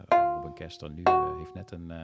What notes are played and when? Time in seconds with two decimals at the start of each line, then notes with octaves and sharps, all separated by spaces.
0.12 F4
1.06 F#4